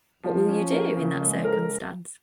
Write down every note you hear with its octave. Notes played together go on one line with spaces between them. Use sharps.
F3
C#4
A#3
C#3
G#3
A#4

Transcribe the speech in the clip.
what will you do in that circumstance?